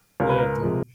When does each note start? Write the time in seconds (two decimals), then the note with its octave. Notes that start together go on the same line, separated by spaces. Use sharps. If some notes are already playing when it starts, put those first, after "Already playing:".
0.20 C#2 A#4
0.29 B4
0.38 A#4
0.61 C3 F3 G#3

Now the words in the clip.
Yeah.